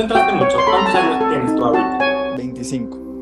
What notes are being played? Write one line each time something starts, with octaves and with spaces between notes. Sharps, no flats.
F#4 G5
C#5
C6
A4 B5
A#5
A5
F#4 G#5
A4
D#4
F#4 A5
C#5 G#5